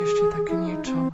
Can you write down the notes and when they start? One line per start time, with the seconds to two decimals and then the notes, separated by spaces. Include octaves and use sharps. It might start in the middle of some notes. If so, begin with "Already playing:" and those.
Already playing: G#4
0.48 E4
0.67 D#4
0.85 C4